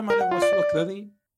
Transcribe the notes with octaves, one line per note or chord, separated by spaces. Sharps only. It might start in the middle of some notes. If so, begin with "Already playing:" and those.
A#4
F#5
F4
D5
D5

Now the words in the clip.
מה אני אוהב במסלול הכללי?